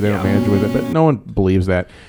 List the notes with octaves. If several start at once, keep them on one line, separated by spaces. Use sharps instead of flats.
C#4
A#2
B2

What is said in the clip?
They Yeah. don't manage with it, but no one believes that.